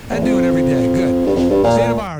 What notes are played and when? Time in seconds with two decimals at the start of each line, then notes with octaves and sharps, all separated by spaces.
0.11 E2
0.22 F2
1.26 G2
1.36 F2
1.50 G2
1.64 A#2
1.78 A#2